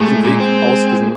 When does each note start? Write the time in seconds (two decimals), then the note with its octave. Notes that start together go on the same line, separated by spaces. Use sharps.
0.01 A2 G#3 A3 G#4
0.25 A#2
0.40 C4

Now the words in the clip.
diesen Weg aus, diesem,